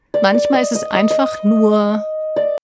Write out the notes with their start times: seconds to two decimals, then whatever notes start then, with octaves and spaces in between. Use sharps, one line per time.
0.14 D5
0.34 D5
0.54 D#5
0.75 D#5
0.95 D#5
1.10 D#5
2.36 D5